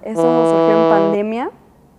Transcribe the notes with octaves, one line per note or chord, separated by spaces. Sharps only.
E3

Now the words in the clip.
Eso surgió en pandemia,